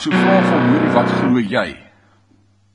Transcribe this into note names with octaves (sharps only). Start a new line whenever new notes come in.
F#2 B2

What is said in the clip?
So vra vir hom, hoorie, wat glo jy?